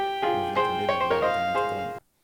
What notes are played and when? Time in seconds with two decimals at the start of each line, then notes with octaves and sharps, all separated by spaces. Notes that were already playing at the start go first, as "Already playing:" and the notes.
Already playing: G4 G5
0.22 F4 G#4
0.56 G#4 C5 G5
0.89 C#5
1.01 C5
1.10 A#4 C#5
1.22 C5 D#5 F5
1.55 G#4 C5